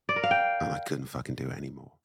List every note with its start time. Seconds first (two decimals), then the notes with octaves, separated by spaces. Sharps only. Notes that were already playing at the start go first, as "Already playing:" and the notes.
0.09 D5
0.16 A#4
0.23 F5
0.31 G5